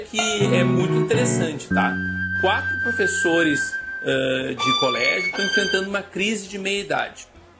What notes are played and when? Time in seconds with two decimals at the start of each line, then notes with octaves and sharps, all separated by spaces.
0.19 F5
0.40 C3 F#3 G#3 B3 F#4
0.79 D#3 A3 F#4
1.13 B2 D3 F#3 A3 A#3 C#4
1.71 F#2 G6
4.60 D6
4.96 C#7
5.36 G6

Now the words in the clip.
que é muito interessante, tá? Quatro professores de colégio estão enfrentando uma crise de meia-idade.